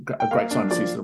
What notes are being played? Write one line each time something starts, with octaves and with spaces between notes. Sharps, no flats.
G5
A#3 F5
D4
F3 D5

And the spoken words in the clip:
a great sign to see sort